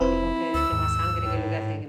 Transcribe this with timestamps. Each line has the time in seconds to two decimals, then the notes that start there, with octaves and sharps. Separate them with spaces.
0.01 F1 C4 E4 B4 C5
0.54 D2 E6
0.72 D#2 G#2
1.21 A2